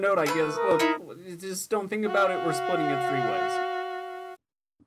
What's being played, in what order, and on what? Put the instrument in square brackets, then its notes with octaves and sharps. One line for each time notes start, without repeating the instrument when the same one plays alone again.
[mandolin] A3 B4
[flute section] A#4 D#6
[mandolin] D#4 E4
[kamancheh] F#4 F5